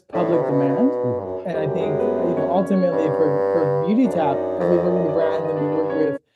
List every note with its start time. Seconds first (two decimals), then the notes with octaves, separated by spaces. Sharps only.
0.13 A2 D4 D5
0.32 B2
0.42 C3
0.50 B2
0.69 B2
1.19 G2
1.25 F#2
1.53 F2 G3 G4
1.67 F#2
1.80 G#3 G#4
1.99 B3 B4
2.18 C4 C5
2.36 C#4 C#5
2.55 C#4 C#5
2.74 C#4 C#5
2.92 G2 D4 D5
4.04 F#2 D4 D5
4.12 F2
4.19 F#2
4.27 D5
4.32 D#4 D#5
4.60 F2 D5
4.72 D#5
4.84 F#2 D5
4.96 D#5
5.09 D5
5.16 G2 D#5
5.33 D5
5.45 D#5
5.56 D4 D5
5.72 D4 D5
5.90 C#4 C#5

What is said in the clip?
public demand. Mm-hmm. And I think uh, you know ultimately for for Beauty Tap, as we work with the brands and we work with